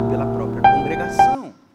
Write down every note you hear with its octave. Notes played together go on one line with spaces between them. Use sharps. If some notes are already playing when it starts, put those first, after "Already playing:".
Already playing: C2 A#2 G3 E4
G5
G5